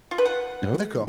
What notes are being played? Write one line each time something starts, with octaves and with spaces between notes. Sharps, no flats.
F4
B4
F#5